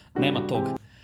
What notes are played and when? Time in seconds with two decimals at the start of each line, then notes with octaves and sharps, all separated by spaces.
0.15 G2 D3 G3 F#4
0.35 F#4
0.54 C3 E3 G#3 C4 G4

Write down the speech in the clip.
nema toga.